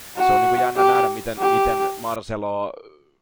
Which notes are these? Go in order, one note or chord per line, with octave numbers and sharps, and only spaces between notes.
F#4
G4
G4